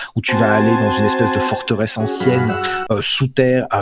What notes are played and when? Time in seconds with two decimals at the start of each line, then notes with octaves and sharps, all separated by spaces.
0.28 C4 F#4 C5 G#5 A5
2.00 C#4 F#4 G#4
2.20 G2 F#3 F#4 G#4 F5 B5
2.49 F#4 F#5 E6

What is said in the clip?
où tu vas aller dans une espèce de forteresse ancienne, euh, sous terre,